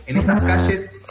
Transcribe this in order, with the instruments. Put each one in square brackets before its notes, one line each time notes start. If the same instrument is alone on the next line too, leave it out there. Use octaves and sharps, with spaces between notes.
[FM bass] G3
E2
G3
G#3
F2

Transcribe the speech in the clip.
en esas calles